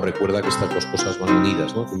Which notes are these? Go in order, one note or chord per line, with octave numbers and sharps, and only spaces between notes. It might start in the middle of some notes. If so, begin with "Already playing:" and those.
Already playing: D3 G3 C4
A#4
C3 G3 C4 A4
G4
F4
C3 G3 C4 D#4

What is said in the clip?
recuerda que estas dos cosas van unidas, ¿no? Que un